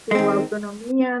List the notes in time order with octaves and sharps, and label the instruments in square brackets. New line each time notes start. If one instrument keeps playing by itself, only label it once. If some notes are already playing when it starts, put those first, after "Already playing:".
[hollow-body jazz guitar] G#3
C4
D#3